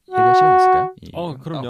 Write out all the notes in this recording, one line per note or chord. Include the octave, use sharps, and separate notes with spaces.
F#4